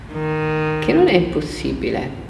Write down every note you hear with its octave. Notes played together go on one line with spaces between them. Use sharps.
D#3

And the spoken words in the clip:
che non è impossibile,